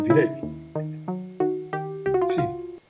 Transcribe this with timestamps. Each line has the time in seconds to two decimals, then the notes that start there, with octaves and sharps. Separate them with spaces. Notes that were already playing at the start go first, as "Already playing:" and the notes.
Already playing: D#4
0.10 C#3 E4
0.43 D#2
0.75 D#3
1.08 F#3
1.40 D#3 F#4
1.73 D#3 G4
2.06 C#2 G4
2.14 F#4
2.22 F4
2.30 F#4
2.38 C#2 F4